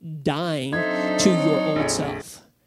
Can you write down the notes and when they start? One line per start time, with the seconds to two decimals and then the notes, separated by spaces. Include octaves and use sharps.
0.73 F#3 C4 D4 D#4 A4 C5 E5 G#6
1.35 C#5
1.76 A#1 F2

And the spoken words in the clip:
dying to your old self.